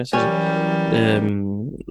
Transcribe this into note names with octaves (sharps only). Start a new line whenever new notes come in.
E3 F#3 G3 C#4 A#4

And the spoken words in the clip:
Ou seja, um,